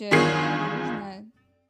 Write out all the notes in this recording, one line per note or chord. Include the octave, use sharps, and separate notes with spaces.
E2 G2 D#3 F4 G#4 C7